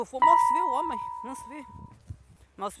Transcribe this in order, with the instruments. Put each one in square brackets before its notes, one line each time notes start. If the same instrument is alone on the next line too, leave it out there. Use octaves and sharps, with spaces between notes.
[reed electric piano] A#5 B5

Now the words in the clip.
eu for, mal se vê o homem, não se vê. Se